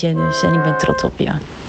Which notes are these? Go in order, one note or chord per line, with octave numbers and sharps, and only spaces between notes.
C4 E4 C5
G#3 C#4 F#4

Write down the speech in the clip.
je dus. En ik ben trots op je.